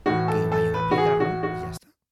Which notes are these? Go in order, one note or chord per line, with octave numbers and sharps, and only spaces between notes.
A2 E3 F#4
A4
A4
B4
F#4
G#4
F#4
F#4